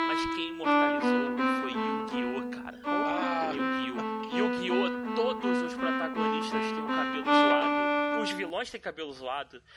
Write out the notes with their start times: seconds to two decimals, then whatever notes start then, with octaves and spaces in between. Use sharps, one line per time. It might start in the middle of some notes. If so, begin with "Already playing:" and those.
Already playing: E4
0.64 D4
1.00 B3
1.38 C4
1.74 A3
2.10 B3
2.84 D4
3.21 C4
3.57 C4
3.95 A3
4.30 B3
4.68 B3
5.05 A3
5.41 B3
5.77 C4
6.15 A3
6.51 A3
6.87 C4
7.25 D4
7.61 D4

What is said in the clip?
Mas quem imortalizou foi Yu-Gi-Oh, cara. Com Ah. Yu-Gi-Oh! Yu-Gi-Oh! Todos os protagonistas têm o cabelo zoado. Os vilões têm cabelo zoado.